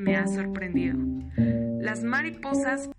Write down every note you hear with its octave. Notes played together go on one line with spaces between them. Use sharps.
G3
C3
A#2
C#4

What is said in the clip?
me ha sorprendido. Las mariposas